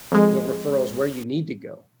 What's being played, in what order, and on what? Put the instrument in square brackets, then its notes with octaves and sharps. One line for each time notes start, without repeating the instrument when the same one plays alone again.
[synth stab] F2 G#3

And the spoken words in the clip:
the referrals where you need to go.